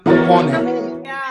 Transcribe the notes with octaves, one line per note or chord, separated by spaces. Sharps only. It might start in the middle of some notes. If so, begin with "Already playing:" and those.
E3 B3 F#4 A#4 C#5 A6